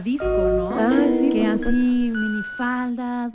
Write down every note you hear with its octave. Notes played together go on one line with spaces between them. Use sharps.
G#1 F#4 D#5 F6
B3 E4
B3 C4 D#4 E4 A#4 B4
G#6
F#6